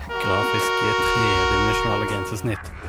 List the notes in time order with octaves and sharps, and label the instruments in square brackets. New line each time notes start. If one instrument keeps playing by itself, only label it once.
[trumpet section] F#4 A#4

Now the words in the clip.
grafiske, tredimensjonale grensesnitt